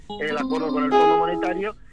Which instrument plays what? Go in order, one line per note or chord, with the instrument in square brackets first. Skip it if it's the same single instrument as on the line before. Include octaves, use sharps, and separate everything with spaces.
[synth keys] G#3
B3
C4
C4
D4
C4
[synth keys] E4 [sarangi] G#4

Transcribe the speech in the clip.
en el acuerdo con el Fondo Monetario